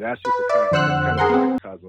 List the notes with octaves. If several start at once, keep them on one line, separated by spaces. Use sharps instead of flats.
B4
D5 E5
F2 D3 C5 F#5 E6 F#6
G#4 A#4 F#5 C6
B3 C4